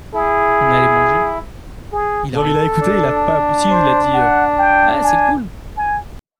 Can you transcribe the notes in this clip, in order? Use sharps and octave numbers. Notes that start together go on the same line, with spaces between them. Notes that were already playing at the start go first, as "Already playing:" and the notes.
E4 G#4
G#4
A4
D4
C5
F#5
G5
G#5
G#5